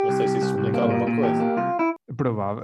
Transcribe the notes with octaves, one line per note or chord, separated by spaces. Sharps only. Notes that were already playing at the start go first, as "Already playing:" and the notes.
Already playing: G4
C2
C2
C2
C2
A#3
A#2
A#2
E2 G4
A#3
C2 F4
E4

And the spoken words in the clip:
Não sei se isso Também explica alguma conta. coisa. provável.